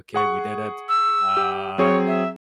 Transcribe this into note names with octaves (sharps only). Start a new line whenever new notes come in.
G#4 F#5 C#6
E6
G4
F#3 C4 G#4 C#5
E5